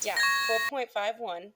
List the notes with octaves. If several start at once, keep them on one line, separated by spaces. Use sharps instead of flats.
C#6 G#6 A#6